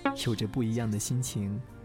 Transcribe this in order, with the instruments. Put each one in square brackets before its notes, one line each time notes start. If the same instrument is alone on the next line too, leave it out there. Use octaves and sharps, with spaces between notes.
[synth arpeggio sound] C#4